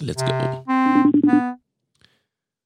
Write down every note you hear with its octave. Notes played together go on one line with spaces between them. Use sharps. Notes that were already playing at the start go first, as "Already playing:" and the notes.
C3
C4
B3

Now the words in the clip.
Let's go.